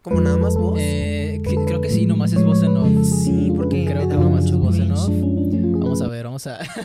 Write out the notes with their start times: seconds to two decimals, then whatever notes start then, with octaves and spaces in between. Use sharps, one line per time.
0.11 F2 F3 G#3 B4
0.26 B4
0.41 A4
0.56 F2 F3 G#3 A4
1.01 F2 D3 G#3
1.46 F2 D3 G#3 B4
1.57 A4
1.67 B4
1.91 A2 F3 G#3
2.36 A2 F3 G#3 C#5
2.52 C#5
2.67 B4
2.81 F2 C#3 F3 G#3 A4
2.97 A4
3.12 G#4
3.27 F2 C#3 F3 G#3 C#4
3.38 D4
3.49 F4
3.61 B4
3.72 F#2 C#3 F3 G#4
3.87 G#4
4.02 F#4
4.12 D4
4.17 F#2 C#3 F3 F4
4.62 F#2 F3 G#3
5.07 F#2 F3 G#3 D4
5.23 C#4
5.37 D4
5.53 F#2 F3 A3 C#4
5.64 F4
5.75 G#4
5.86 B4